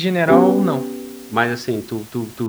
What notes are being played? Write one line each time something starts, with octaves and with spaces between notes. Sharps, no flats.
B3 C#4 G4 B4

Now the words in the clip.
general, não. Mas assim, tu, tu, tu